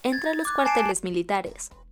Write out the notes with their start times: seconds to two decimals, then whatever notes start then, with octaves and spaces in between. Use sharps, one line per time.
0.12 G#6 A6
0.45 D6 F#6
0.65 G#5 A5 C7 D7 E7